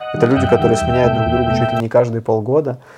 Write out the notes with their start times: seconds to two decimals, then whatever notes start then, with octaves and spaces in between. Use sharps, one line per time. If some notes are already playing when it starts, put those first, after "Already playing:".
Already playing: D#5 F#5
0.15 D#3 G3
0.36 F#2 E5 G5
0.59 D#3 G3
0.81 E2
1.04 B2 A3
1.26 E2
1.48 B2 A3